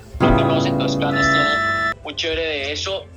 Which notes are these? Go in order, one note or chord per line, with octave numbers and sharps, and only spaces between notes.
A2 C#3 G3 B3 F4
E5 A6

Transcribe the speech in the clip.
no conoce. Entonces Canes tiene muy chévere de eso.